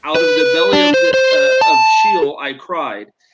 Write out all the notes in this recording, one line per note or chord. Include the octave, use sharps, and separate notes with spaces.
B4
D4
C5
C5
A5